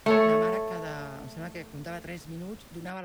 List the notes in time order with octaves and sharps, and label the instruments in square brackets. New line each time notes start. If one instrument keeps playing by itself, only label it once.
[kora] A3 A4 C#5